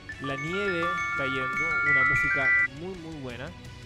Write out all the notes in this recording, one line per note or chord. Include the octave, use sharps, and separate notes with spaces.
A6
D6
C#7
F6
A6
D6
C#7
F6
A6
D6
C#7
F6
B6
E6
D7
G6
B6